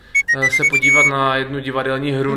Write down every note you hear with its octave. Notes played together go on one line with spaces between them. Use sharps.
C#7
A#6
B6
C7
C#7
D7
C#7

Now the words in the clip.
eh, se podívat na jednu divadelní hru uh-huh.